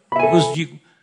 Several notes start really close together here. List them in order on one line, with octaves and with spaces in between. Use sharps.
B5 E5 G#5 A4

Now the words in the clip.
vos digo,